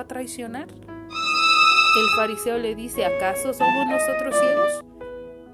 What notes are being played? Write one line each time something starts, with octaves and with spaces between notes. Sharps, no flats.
D#6 E6
C#5
A5
D#5
D5